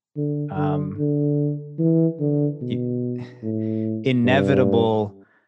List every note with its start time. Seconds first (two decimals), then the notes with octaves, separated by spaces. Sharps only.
0.17 D3
0.56 D3
0.98 D3
1.79 E3
2.20 D3
2.61 B2
3.43 A2
4.25 G2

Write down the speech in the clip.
um, inevitable